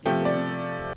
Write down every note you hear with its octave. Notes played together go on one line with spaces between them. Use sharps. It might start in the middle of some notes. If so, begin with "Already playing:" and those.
C3 F3 A3 G5
D5